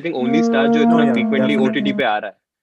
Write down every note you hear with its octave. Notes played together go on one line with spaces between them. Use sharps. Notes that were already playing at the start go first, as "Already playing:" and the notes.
A#3
A3
G#3